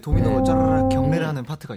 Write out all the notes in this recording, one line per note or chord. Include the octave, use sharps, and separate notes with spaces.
D#1 G2 C4